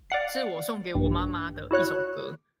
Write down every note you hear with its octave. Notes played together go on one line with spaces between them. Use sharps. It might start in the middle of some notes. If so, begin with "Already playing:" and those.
D5 F5 F#5 C7
A#1 G2
E4 F#4 C#5 F#6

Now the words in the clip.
是我送给我妈妈的一首歌。